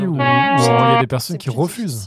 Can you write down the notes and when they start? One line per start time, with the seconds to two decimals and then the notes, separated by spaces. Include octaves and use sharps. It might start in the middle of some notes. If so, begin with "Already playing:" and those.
0.19 C#4
0.60 A#3